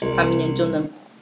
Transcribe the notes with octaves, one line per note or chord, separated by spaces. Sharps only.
C2